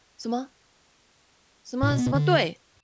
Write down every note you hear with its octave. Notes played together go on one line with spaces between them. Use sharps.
A2
B2
B3
B2
D3